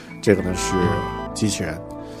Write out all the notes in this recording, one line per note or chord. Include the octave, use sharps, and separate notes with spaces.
G4 B5
G#2 F#3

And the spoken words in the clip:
这个呢是机器人。